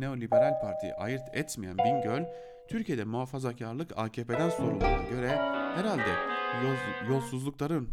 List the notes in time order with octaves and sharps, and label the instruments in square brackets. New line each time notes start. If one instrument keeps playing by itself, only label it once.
[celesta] D5 D#5 G5
[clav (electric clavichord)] B4 F5 F#5
[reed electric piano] A4 B4 E5 [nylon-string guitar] D#5 A5
[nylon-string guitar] C3 E3 C#4
[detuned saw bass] D1 [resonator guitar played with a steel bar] A#3 G4 [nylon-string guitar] F5
[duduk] C#4 [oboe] A#4 [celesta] D5 E5 [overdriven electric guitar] B5
[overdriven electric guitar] B2 F#3 [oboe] B3
[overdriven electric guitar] A#3 C#4 [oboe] G4 [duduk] G#4 [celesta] A#6 B6
[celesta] G#6
[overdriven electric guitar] B3 [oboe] C5
[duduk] A#3